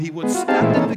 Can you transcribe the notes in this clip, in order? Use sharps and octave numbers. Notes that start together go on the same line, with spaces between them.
G#3 B3
F4 F#4
C4 D#4 G4 G#4 F5 A5
A#2 E3 G#3 A3 C4 E4
E3 C#4 D#4 A4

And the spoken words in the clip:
he would stand in the